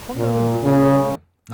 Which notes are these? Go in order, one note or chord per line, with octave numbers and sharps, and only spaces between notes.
A#2
C#3